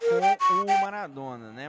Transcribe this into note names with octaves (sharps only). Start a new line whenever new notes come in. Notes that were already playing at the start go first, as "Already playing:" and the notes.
A#4
G5
C#6
G5